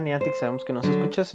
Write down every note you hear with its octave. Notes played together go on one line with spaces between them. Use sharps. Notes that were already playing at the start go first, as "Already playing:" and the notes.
C5
D3 F#3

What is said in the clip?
Niantic, sabemos que nos escuchas,